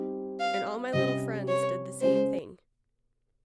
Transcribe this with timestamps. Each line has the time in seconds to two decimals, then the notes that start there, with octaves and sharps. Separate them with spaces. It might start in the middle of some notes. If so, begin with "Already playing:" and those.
Already playing: G3 C4 D#4 G4
0.40 F5
0.93 C3 G3 C#4 G4 D#5
1.48 C#5
2.01 C#3 G#3 C#4 G#4 C5